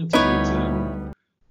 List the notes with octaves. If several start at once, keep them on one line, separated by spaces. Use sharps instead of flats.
D2 G3 B3 D#4 E4 C#5